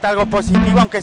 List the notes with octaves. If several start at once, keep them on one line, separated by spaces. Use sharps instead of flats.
A3
F#3
A3
F#3